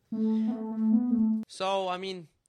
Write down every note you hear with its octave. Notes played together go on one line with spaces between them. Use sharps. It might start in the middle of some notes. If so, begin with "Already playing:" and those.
A3
B3
A3
A3
B3
A3